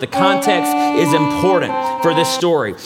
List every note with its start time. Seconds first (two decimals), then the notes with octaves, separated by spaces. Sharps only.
0.14 C#4 G5
0.45 D4 F#5
1.07 B5
1.68 C4 A5
1.84 A#5
1.99 C4 A#5
2.15 A#5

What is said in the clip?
The context is important for this story.